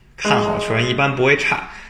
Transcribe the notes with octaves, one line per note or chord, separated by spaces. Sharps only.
G#3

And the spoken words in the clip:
看好球员一般不会差，